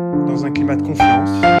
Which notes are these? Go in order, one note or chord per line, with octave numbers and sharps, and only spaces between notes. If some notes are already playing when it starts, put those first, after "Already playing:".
Already playing: F3
D3
G2
G2 G5
F3 F5